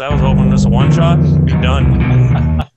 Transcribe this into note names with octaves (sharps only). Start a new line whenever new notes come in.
G1 C2
E2 D3 D#3 F3
D#2 D#3 F#3
C2 B2 E3
B1 B2 D3
D#2